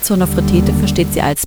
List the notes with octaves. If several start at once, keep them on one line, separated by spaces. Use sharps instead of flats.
D#2 D3 G3